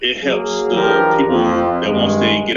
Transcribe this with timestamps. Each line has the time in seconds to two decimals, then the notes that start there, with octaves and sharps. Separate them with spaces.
0.22 F#3 A#3 G#4
0.75 E3 F3 D4 G4 A#4
1.25 F2
1.84 G2 D#3 G#3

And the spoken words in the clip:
it helps the people that once they get